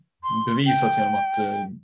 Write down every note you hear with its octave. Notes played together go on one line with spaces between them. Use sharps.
C6
G5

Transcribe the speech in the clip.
bevisats genom att eh,